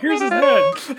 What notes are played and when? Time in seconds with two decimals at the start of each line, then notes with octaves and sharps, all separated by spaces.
0.10 G#4
0.20 G4
0.31 F4
0.42 C#5